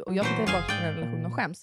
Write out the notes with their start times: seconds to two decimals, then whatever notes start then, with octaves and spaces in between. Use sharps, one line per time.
0.08 F#3
0.21 A#2 E3 F#3 C5
0.47 F#1 G#4 F5 G#5
0.68 G#2 D5 G5
1.02 A#2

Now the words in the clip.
Och jag tittar tillbaka på den relationen och skäms.